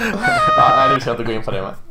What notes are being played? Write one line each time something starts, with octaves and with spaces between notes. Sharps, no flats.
F#5
F5
D#5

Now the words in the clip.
ja, nej, nu ska jag inte gå in på det men.